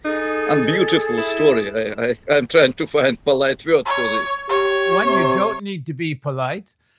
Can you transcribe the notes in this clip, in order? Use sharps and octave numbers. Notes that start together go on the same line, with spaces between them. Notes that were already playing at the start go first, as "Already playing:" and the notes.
D#4 G#4 A4
E4
C#5
G4 C#5
C3